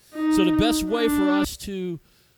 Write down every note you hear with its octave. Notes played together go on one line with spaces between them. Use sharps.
D#4
D4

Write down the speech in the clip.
So, the best way for us to